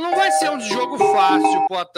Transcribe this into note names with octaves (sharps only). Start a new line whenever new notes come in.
C5 D#5 G5
C5
F4
G#4 G5 A#5
D#4
G5 A#5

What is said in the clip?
não vai ser um jogo fácil para